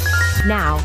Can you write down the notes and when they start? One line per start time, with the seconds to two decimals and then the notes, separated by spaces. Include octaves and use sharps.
0.06 G#6
0.13 F6
0.21 A#6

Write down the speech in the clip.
Now,